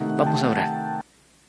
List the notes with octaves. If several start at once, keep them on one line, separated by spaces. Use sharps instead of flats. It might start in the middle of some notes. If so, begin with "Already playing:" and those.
Already playing: C3 D#3 A3 D#4 F#5
G5
A5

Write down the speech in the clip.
Vamos a orar.